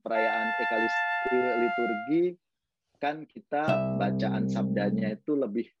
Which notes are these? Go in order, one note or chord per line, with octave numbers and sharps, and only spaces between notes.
F5 A5
C2 E5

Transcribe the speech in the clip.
perayaan ekalisti liturgi kan kita bacaan sabdanya itu lebih